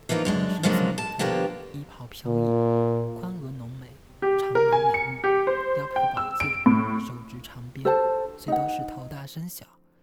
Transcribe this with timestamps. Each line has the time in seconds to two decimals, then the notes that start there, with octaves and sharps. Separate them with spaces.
0.09 E3 F3 A#3 D#4 F4
0.25 F#2 G#3 D4
0.63 C#3 F3 F#3 G#3 A#3 D4
0.98 A5
1.19 B2 D3 F3 A#3 D4 G4
2.27 A#2
4.22 G4
4.55 A#4
4.72 G#5
4.94 C#7
5.24 G4
5.47 C5
5.96 G5
6.17 E6
6.40 D7
6.66 A2
7.85 A4 C5 A5
8.48 D#4 F#5